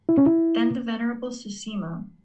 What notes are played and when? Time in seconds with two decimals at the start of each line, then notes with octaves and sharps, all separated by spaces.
0.09 E4
0.18 C#4
0.26 E4